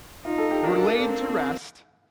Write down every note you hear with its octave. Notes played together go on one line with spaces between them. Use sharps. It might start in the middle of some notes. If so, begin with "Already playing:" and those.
D#4 F4
A4
G4
D4 A#4
A4
C4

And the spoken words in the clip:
Were laid to rest